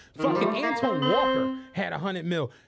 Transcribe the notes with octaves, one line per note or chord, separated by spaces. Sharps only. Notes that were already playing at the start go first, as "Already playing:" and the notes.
D#3
F3
G3
A3
A#3
C4
C4